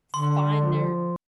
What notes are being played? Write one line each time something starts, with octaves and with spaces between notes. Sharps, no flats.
D3 C6
F3